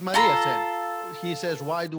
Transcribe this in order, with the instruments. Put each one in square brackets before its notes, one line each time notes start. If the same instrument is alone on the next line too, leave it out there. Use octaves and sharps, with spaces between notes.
[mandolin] F4 A4 A#5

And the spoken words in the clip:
Maria said. He says, Why do